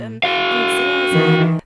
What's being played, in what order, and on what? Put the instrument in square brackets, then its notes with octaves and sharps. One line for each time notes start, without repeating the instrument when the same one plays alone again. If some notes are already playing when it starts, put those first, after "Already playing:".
[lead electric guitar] F#4 F5
[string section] D#3 E3